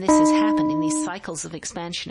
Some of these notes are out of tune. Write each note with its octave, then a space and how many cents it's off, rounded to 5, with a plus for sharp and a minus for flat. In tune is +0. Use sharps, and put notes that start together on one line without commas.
D#4 -25 B5 +0